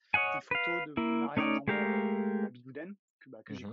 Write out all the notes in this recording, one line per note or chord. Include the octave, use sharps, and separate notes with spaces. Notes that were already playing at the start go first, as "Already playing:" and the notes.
C#5 D#5 F#5 G#5
B4 F5
A#3 E4
A3 C#4 D#4 C#5 D5
G#3 A3 G4 A#4 F5